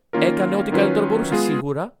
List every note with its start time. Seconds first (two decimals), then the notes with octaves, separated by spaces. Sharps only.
0.13 D#3 A#3 C#4 F4 A#4
0.72 D#3 F#3 C#4 F4 B4
1.31 G#3 B3 F4 G#4